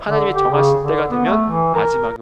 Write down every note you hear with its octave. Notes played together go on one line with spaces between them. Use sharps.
D3
G4
C#3
D3
B3
A3
E3
A#4